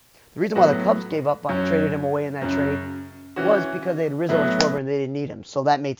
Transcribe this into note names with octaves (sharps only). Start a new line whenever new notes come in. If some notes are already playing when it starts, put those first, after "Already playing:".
A2 F#3 B3 F#4
F#2 F#3 C#4
F#2 C#3 F#3
E3 C#4 F#4
A2 F#3 B3 E4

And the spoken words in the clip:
The reason why the Cubs gave up on traded him away in that trade was because they had Rizzo and Schwarber and they didn't need him, so that made